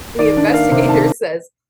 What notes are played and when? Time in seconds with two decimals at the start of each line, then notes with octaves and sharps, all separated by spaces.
0.19 D#3 D5
0.37 D4
0.54 A#3 F5
0.72 C3
0.89 D#3 A5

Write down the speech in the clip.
And the investigator says